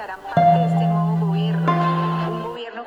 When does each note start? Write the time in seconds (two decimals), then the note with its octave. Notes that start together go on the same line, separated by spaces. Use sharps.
0.37 E3 D5 F5
1.68 F4